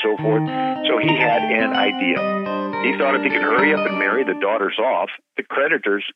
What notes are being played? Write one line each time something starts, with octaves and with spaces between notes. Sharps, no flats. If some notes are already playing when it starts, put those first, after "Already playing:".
Already playing: A5
D#3
C4
D#4
D#3
A#5
A5
A3 G5
C4
F#5
C4
G3 D#5
D4 C5
G3 A#4
D4 A#4
D4 A4
G3 A#4
D#5
D4 D5